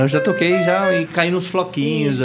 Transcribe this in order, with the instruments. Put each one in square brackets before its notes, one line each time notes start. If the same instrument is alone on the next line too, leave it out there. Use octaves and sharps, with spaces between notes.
[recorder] C5
E5
C#5